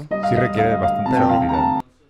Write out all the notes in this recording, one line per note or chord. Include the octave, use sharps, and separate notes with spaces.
G3 D#5
F5
D#5
D2 F5
D#5
F5
C3 A5
G5
F5
G5
A#5
D2 A5